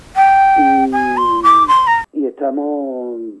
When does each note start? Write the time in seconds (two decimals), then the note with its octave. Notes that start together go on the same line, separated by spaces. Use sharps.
0.16 G5
0.92 G#5
1.17 C6
1.43 D6
1.68 C6
1.87 A#5